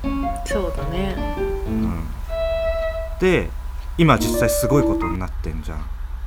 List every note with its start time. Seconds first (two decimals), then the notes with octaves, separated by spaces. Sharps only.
0.04 C#4
0.23 F5
0.51 C#5
0.77 C#3
1.17 D4
1.37 G4
1.66 A2
2.30 E5
4.18 A#3 D#4 F4
4.34 D5
4.71 D#4 E4
5.01 A#5 D#6 C7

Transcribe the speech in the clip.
そうだね。うん、で今実際すごいことになってんじゃん。